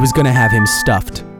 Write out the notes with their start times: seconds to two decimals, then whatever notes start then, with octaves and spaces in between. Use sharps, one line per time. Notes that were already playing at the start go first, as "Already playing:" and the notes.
Already playing: A5
0.13 D6
0.36 A5 A6
0.59 D6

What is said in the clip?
was going to have him stuffed.